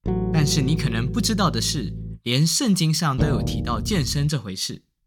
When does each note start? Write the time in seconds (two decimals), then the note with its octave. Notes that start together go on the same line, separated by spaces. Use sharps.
0.06 A1 F#3
3.18 E1 B1 A#2 D#3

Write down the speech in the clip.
但是你可能不知道的是，连圣经上都有提到健身这回事。